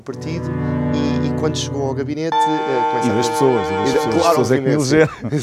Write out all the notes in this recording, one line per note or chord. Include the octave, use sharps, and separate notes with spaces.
F2 B2 D3
D#3 A5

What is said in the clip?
partido e, e quando chegou ao gabinete uh, começa e a das pessoas, e das e pessoas, claro, pessoas é que me elegeram.